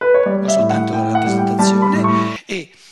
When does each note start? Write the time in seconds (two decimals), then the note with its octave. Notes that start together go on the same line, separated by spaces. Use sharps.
0.01 B4
0.14 C#5
0.26 G3 D5
0.48 E5
0.59 A2
0.70 F#5
0.93 A2 G5
1.15 F#5
1.26 G3
1.37 G5
1.59 G3 A5
1.82 B5
1.93 A2
2.04 C#6